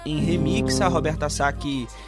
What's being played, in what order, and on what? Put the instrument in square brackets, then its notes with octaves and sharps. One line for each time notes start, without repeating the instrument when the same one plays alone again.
[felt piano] G2 E3 G#3 [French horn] C3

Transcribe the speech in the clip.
em remix. A Roberta Sá que